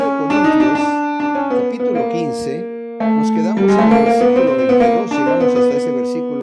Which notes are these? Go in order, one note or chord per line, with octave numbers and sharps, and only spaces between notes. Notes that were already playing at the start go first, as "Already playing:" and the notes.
Already playing: C#4
D4
D#4
D4
D4
D4
C#4
B3
B3
A#3
A3
G3
G#3
A3
A#3
A#3
B3
C4
C4
C4
B3
A#3
D4
C4
B3
B3
B3